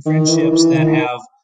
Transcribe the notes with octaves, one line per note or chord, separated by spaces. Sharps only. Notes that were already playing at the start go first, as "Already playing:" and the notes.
D#3
E3
E3
D#3